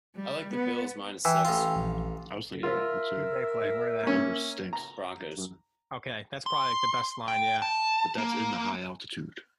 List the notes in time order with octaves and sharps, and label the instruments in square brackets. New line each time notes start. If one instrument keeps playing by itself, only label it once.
[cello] G3
B3
[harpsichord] E3 [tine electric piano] G5 G#5 E6
[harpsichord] A1 F4
[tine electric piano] A#1
[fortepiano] F4 [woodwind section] A#4 E5
[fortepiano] A#3 C#4
A#5
[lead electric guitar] C6
G5
A5
A#3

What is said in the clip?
I like the Bills minus six. I was thinking Yeah. about that who too. did they play? Where are they? Denver stinks, Broncos. Okay, that's probably like the best line. Yeah. but that's in the high altitude.